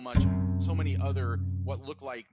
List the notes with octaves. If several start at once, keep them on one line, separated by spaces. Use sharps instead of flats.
F#2 C3